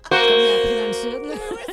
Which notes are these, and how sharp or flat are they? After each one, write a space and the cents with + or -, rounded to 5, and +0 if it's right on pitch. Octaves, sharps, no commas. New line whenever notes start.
A#3 +0 F#4 +0 C5 +0